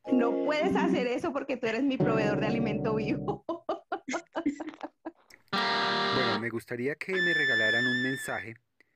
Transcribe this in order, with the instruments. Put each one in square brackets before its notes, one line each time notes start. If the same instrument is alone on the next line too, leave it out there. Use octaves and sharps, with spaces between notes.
[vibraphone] C#4 F4 A#4 C5 D#5 G#5
F#3 G3 C4 C#4 G4
[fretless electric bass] C2 D3 D#3 F#3
[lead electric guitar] G3 A#3
[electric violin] A6